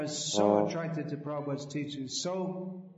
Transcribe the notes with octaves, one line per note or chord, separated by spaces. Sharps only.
G#2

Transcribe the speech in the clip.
was so attracted to Prabhupada's teachings, so